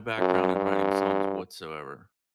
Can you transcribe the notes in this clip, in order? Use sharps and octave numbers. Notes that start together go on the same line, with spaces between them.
F#2
G2